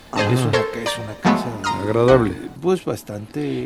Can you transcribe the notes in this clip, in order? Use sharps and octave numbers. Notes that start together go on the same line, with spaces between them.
G#4 C5 D#5 A5
A4 A#4 C5 C#6 G#6
D5 A#5 G6 A#6
F3 F#3 G#3 A3 B3
A#5 C6 D#6 F6
B1 F#4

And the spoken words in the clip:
es una, ca- es una casa de... Agradable. Pues bastante...